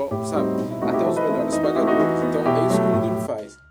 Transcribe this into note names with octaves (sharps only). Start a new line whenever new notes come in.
A2 E4 G4
G3 C4 D#4 F#4
B2 D#4
E4
A3 C4 D#4 F#4
E4 G4
E3 A4 C5
B4 D#5
A3 C4 E4
D#4
E3 D#4
D#4 F#4
A3 C4 E4 G4
D#4 F#4
E3
B3
B2 E4 G4
F#3 A3
A2